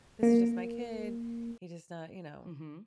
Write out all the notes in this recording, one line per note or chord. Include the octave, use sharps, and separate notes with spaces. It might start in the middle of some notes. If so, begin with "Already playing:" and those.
A#3